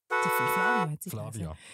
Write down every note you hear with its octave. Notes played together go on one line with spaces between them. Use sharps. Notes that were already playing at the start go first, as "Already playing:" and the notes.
F#4 A4 B4 F#5